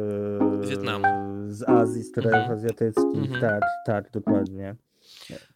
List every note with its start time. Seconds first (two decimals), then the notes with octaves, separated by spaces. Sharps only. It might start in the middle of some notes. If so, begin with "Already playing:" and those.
0.40 C4 D#4 G#4
1.04 G5 G6
1.68 C4 D#4 F#4
2.32 F#5 F#6
2.97 C#4 F4 G#4
3.35 G6
3.49 F#6
3.62 F5 F6
4.27 A3 C4 D#4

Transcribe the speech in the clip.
e, Wietnamu. z Azji, z krajów mhm. azjatyckich. Mhm. Tak, tak, dokładnie.